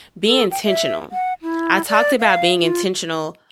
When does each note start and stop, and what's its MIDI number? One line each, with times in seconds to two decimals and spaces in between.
0.24 0.45 69
0.51 0.62 79
0.64 0.95 76
1.11 1.33 78
1.42 1.81 64
1.88 2.12 74
2.20 2.50 77
2.60 2.81 65